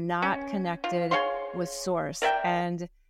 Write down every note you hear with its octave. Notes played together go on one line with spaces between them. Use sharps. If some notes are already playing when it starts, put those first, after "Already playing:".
C#4
F4
G#4 C#5 F5 C6
A#4 D5 E5 G5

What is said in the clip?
not connected with source. And